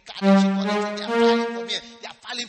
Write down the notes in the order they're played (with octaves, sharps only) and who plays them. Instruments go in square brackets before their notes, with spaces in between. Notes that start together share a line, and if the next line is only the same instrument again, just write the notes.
[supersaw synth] G3
G#3
A#3